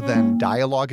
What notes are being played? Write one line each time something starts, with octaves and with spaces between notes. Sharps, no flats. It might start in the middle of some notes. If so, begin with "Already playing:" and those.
Already playing: C#4
A#3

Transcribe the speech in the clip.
than dialogue